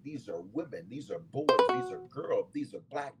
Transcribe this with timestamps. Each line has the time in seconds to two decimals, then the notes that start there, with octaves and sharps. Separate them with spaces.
1.49 C5
1.59 B4
1.69 F#4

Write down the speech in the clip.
These are women. These are boys. These are girls. These are black.